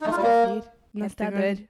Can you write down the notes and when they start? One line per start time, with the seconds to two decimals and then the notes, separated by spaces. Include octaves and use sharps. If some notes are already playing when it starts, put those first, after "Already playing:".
0.01 D#4
0.06 A3
0.11 F4
0.17 G3
0.22 A#3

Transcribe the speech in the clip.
Jeg skal flire. Neste jeg dør.